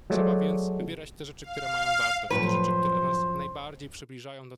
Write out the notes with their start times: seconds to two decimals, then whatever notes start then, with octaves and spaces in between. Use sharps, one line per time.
0.10 F#3 G#3 A3 C5 D5
1.42 F5
2.30 F#2 A2 F3 B4 C5